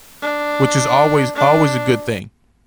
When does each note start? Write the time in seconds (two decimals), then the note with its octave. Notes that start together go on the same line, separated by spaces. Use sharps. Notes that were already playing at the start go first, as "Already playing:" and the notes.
0.22 D4
1.36 D4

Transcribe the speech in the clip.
which is always always a good thing.